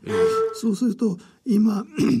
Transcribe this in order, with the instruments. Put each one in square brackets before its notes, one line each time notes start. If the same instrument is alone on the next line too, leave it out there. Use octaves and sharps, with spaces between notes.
[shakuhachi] A4